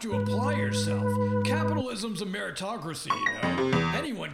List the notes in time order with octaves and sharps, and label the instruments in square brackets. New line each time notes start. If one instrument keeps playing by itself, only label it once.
[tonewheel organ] G#2 B4
[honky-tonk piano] C#6
A#6
F2
C3
E2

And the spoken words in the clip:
to apply yourself. Capitalism's a meritocracy, you know. Anyone